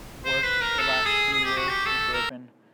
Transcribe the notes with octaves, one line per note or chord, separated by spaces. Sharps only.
C5
B4
A#4
A4
G#4
G#4
G4
F#4
G4
A4
A#4